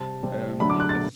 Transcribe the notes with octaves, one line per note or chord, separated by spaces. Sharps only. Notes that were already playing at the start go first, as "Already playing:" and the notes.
Already playing: C3 G3 C4 A5
C3 G3 C4
D3 F#3 A3 D4 B5
D6
F#6
A6